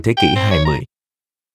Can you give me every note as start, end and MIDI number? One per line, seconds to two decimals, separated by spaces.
0.17 0.34 79
0.36 0.46 60
0.51 0.63 73
0.65 0.77 82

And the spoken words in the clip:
thế kỷ 20.